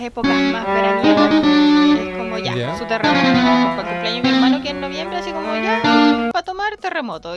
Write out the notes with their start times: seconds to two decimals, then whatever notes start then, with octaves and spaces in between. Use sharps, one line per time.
0.24 F#3 C#4
0.64 G3
1.04 G#3 D#4
1.17 D4
1.31 D#4
1.43 F#3 D4
2.64 E3
3.04 F3 D4
3.15 C#4
3.24 C4
3.34 B3
3.44 E3
3.85 F3
4.24 F3 C4
4.65 F#3
5.05 G3
5.44 A3
5.84 A#3 D4